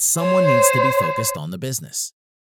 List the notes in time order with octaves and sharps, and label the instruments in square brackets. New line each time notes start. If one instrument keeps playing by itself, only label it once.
[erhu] C5 [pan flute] C#5